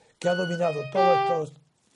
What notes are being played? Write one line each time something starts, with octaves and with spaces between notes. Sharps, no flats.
F#6
D#5
G4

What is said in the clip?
que ha dominado todos estos